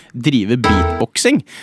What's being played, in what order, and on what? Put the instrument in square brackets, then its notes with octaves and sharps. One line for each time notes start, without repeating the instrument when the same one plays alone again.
[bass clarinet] E2 [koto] E4 [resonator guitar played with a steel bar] A4 A#4 G5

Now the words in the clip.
drive beatboxing.